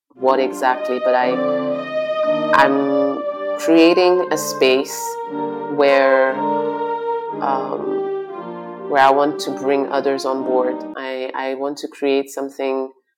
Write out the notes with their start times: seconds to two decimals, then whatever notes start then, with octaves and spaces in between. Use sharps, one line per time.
0.20 G3 D4 F4
0.70 D#5
1.22 D3 F3 C4 D5
1.72 D#5
2.24 D#3 A#3 D4
2.74 D5
3.24 G3 D4 D5
3.75 C5
4.25 D3 G#3 D4
4.76 A#4
5.28 D3 G3 A#3 D4
5.78 C5
6.28 D3 G#3 D4 A#4
7.31 D#3 G#3 D4 G#4
7.81 G4
8.31 F3 A#3 D4 F4
8.82 G4
9.34 G3 A#3 D4
9.84 F4
10.35 G3 A#3 D4 D#4